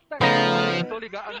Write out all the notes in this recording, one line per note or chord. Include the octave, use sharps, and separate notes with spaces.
C#3 F3 A3 B3 D#4 A#5